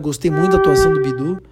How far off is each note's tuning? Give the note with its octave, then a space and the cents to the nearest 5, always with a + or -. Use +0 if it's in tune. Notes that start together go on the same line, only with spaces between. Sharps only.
G4 -20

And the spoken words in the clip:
Gostei muito da atuação do Bidu.